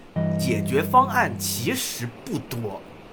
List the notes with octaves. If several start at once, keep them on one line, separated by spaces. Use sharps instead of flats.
G2 E3 D#5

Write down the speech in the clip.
解决方案其实不多